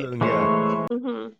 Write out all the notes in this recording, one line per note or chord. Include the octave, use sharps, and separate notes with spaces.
E3 G#3 A3 C5 C#5